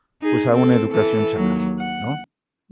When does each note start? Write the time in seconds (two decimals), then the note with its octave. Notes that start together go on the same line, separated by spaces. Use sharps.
0.22 D#4 G#4
0.52 C4 A4
0.90 E3 A4
1.36 D#2 F#3
1.79 F#5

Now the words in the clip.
pues a una educación chacal, ¿no?